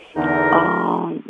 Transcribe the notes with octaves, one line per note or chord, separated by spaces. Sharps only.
E2 D3 D#4 A#4